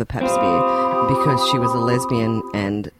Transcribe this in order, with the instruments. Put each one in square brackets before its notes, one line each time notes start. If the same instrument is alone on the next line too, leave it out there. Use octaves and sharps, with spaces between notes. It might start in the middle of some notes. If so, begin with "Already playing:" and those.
[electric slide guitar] C4 F4 [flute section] G4 B5 D#6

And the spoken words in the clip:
a pap smear because she was a lesbian and